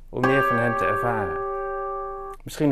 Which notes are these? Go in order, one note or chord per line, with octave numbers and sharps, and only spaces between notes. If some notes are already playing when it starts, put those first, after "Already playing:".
G4 C#5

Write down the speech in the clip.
om meer van Hem te ervaren? Misschien